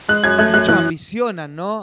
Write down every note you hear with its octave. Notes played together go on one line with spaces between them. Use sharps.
G#3 F#6
F#2 G#6
A3 F#6
F#2 F#6
E3 F#6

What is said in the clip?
eh, muchos ambicionan, ¿no?